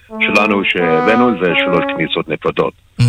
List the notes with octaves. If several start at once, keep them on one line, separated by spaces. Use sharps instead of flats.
A3
B3
C#4